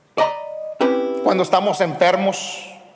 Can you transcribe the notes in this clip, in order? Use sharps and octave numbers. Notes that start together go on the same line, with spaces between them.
D5 D#5 A#5 B5
C4 C#4 E4 G4 B4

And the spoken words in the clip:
Cuando estamos enfermos,